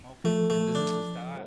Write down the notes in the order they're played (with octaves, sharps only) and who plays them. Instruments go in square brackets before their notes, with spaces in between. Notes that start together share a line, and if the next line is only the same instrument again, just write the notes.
[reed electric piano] F3 [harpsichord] A3
[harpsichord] A3
D4